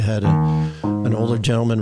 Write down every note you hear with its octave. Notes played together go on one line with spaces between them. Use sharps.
D#2
G#2